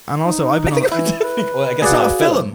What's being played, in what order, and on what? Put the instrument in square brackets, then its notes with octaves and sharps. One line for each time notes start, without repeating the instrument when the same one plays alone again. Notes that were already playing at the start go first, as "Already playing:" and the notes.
[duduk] D#4
[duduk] E3 [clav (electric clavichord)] E4
[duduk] B4
[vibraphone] F#4 F5 [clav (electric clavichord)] G#4 D5 F#5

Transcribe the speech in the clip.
And also, I've been on. Well, I guess it's not a film.